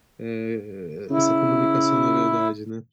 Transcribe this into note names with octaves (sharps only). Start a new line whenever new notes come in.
C#3 E4